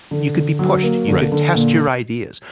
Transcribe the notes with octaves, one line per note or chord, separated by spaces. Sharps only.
D3
D3
F#3
A#3
D3
D3
A#2